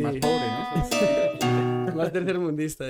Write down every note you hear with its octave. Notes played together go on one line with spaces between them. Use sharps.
B3
D#4 D5 E5
B2 D#3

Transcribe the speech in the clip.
más pobre, ¿no? Eso, sí, yo, pues, Más tercermundista.